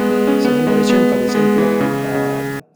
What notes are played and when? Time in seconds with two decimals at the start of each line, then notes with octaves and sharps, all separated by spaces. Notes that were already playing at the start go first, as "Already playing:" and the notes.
Already playing: G#3 B3
0.10 G#3
0.27 C#4
0.45 B3
0.67 G#3
0.90 B3
1.12 B3
1.29 B3
1.35 G#3
1.58 E3
1.81 C#3
2.14 C#3